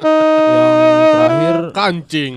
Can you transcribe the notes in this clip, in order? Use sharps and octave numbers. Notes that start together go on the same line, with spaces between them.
D#4
E4